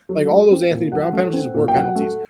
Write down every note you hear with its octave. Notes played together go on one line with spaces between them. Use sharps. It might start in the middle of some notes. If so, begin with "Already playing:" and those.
F#3
A3
C4
A#2
F#3 F#5
A3
C4
A#2
G5
F#3 F#5
A3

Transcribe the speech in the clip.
Like all those Anthony Brown penalties were penalties.